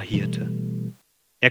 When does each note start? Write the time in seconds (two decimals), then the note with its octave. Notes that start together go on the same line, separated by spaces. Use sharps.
0.14 B2 E3 G3 A3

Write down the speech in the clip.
Hirte. Er